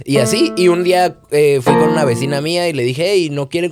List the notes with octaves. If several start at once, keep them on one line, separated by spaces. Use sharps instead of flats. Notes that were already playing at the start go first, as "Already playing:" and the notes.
A3
F3 A#3 A#4